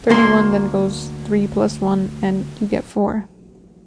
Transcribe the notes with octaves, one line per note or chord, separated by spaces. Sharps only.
D2 A#3 C6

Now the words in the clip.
31 then goes 3 plus 1, and you get 4.